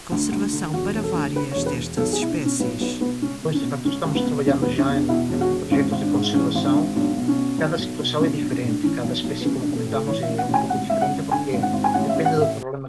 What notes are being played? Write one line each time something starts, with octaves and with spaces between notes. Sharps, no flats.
D2
D2
D3
E1 F#4
E1
A4
D2
D3 B4
C#5
E1
B4
E1
B1 A4
G#4
B2 E4
D4
B2
C#4
B1 B3
B1 B3
B2 B3
C#2 C#4
B2
C#4
B2
C#2 C#4
C#2
B3
B2
E1 C#4
B3
E1
C#4
E2 D4
B2 E4
E1
F#4
E1
G#1 C#4
G#1
D4
G#2
E3 C#4
G#1
D4
G#1
B1 D4
B2
C#4
B2
B1
B1
B2
B1 C#4
D4
B1
C#4
A2 D4
E3 C#4
B1
B1
B3
A1 C#4
D4
A1
A4
A2
A4
E3 C#5
E5
A1
F#5
A1
G#5
G#1 F#5
G#1 E5
F#5
F#2
D3 G#5
G#1
F#5
G#1
G#5
A1 F#5
E5
A1
F#5
A2
E5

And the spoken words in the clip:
conservação para várias destas espécies. Pois, de facto, estamos trabalhando já em, em projetos de conservação cada situação é diferente, cada espécie, como comentamos, é um pouco diferente porque depende do problema